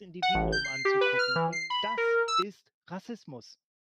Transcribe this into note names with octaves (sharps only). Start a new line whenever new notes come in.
F#5
A1
G6
C7
G4
B4
F6
E3
C7
B5
A#4
E6